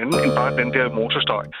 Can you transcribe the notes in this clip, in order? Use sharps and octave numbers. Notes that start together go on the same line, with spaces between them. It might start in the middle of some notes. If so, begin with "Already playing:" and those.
D2 D#6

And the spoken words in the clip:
andet end bare den der motorstøj.